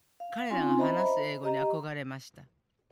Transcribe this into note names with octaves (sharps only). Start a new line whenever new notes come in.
F5
C4 C#4 D#4 F4 G#5 C6
C5 D#5 E5 A#5 B5
G4 D#5 A#5